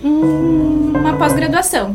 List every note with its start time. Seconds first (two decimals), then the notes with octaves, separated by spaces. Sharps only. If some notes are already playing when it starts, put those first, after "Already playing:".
0.22 D2 B4
0.40 C3
0.59 F#2
0.76 F#2
0.95 D3 C5
1.12 D3 B4
1.26 B4
1.30 C2 C5